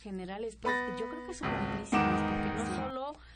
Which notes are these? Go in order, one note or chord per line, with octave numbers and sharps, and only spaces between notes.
B3 B5 A6 A#6
G#1 C#2
E2 G#2 D#3 F#5 D6 E7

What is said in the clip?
generales, pues yo creo que son amplísimos, porque no Sí. solo